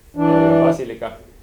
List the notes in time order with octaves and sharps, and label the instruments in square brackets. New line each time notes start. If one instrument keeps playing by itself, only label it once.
[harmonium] E3 D4